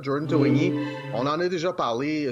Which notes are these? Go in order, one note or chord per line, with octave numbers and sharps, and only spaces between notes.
C3 C4 D4 D#4 A4
C5 A5 B5
C#3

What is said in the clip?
Jordan Tourigny, on en a déjà parlé.